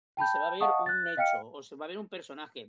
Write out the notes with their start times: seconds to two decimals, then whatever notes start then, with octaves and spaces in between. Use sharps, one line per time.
0.17 G5 A5 B5 G6
0.60 D#5 F5 F#5 A5 C#6 D#6
0.86 F#6 A6
1.17 D#5 F5 G5 F6 C#7